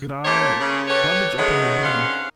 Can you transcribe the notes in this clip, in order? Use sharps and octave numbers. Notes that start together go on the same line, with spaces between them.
A3 A#3 C#4 G4 C5 C#5
C#3
G4 A4 B4 C#5
D#3 F#3 G#3 A3 B3 C#4
C3 C#4 D4 F5 F#5 C6